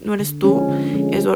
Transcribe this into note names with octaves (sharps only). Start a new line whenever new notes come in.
D3
F3 G#3 C#4
D3
F3 G#3 C#4